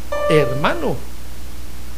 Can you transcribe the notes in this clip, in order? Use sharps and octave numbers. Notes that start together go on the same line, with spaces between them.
D5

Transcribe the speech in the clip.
hermano,